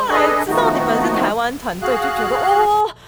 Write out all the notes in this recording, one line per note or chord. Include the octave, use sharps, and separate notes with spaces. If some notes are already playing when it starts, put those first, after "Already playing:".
D4 G#4 A4 B4 D#5
D#3 F3 A3 B3 D#4 F#4
F#4 G#4 F5 F#6